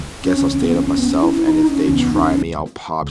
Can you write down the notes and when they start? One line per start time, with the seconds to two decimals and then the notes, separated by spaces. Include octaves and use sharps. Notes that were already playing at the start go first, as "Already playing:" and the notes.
0.24 C#4
0.36 C#4
0.61 B3
0.74 C#4
0.86 C#4
0.97 B3
1.10 C#4
1.22 E4
1.46 D#4
1.70 C#4
1.96 B3
2.13 D#4
2.20 C#4